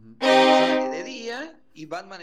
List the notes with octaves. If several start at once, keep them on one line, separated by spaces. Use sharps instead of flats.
C4 D#4 G4 D#5